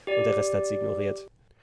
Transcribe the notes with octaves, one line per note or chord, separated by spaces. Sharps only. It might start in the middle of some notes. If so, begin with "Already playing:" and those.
G4 D5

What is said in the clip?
und der Rest hat sie ignoriert